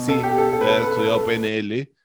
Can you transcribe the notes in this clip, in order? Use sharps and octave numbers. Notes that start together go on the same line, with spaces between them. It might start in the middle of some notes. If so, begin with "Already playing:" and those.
Already playing: B2
A4
G4
A4
A4
B4
A4
B4
A4
B4
A4
B4
A4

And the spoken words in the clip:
sí, de haber estudiado PNL.